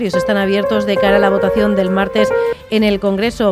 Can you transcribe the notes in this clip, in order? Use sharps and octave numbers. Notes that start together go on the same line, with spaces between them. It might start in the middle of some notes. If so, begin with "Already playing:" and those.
C5
C#5
C5
C5
A#4
C#5
C5
A#4
C#5
C5
C5
A#4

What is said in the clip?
están abiertos de cara a la votación del martes en el Congreso.